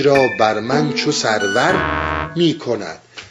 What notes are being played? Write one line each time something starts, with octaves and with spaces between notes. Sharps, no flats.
A6 D7 D#7
A#3 B3 A4
F#6
G1 D#2 F#6 G#6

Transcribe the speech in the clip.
را بر من چو سرور می‌کند.